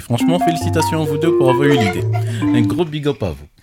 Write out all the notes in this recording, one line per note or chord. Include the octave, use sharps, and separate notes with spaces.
C4
F5
G2
A#5
A#4
F4
B5
A4
A2
D4